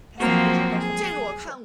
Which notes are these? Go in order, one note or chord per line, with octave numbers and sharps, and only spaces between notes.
F3 F#3 A#3 C4 F#4
G#4